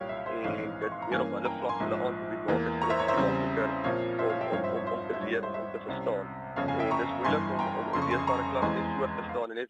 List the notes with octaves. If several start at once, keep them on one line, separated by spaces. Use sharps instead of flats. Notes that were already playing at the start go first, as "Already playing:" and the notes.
Already playing: C2 A#2 G3 C#5 F5 G5
E5
F5
C5 E5
A#1 G#2 E3 G#3 C4 C#5 F5
C#6
C6
A#5
G2 E3 A#3 C#4 F5 G#5
G5 A#5
G#5 C6
A#1 G#2 F3
E2 E3 A#3
A#5 C#6
C5 E5
C#5
C5 E5
E2 C#3 G3 C4
A#1 A#2 F3 C4 C#5 F5
C5 E5
C#5 F5
E5 G5
G#1 G2 F3 C4 C#5 F5
C5 E5
C#5
C5 E5
E5
G#1 G#2 G3 C#5
C#5
C5 E5
C5 E5
C2 C3 G3 C#4
G1 F2 C#3 C#5 F5
F5 G#5
E5 G5
A#5 C#6
G1 G2 E3 G#5 C6
G5 A#5
F1 F2 C#3 C6
C#6
G#5 C6
A#5 C#6
E2 E3 G#3 C4 G#5 C6
F5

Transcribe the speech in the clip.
en dit meer op hulle vlak vir hulle aan te bied, maak dit vir hulle bietjie makliker om om om om te leer en om te verstaan. En dis moeilik om om om deesdae 'n klas net voor te staan en net